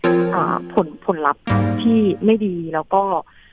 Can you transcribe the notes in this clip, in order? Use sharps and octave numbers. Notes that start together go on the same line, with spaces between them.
F3 C4 F4 A#4 C#5
G#2 G3 A#3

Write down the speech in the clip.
อ่าผลผลลัพธ์ที่ไม่ดีแล้วก็